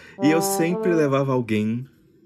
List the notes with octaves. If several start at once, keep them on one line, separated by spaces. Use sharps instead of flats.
G3
A3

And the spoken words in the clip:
E eu sempre levava alguém,